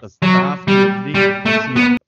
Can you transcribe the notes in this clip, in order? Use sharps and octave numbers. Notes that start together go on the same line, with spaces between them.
F#3
G3
G3
A3
B3